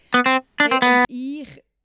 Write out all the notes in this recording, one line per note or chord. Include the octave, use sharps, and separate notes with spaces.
B3
C4
D4
C4
B3